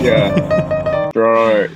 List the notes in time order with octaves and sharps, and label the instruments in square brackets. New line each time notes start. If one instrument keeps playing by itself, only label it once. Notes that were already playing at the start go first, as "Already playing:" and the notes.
Already playing: [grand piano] G1 F2 D3 F3
D5
D5
D#5
D#5
D#5
D#3 D5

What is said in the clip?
Yeah. Bro.